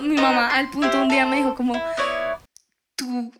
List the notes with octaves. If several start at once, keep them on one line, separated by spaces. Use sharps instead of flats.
B3 D#4 C5
C6
E4 G4 C5
A4 C5
E4
B3 E4 C#5 D5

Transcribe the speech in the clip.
Mi mamá al punto un día me dijo como, tú,